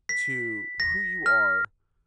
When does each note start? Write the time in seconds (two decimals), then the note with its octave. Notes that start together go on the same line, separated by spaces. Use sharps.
0.09 B6
0.80 A#6
1.26 F6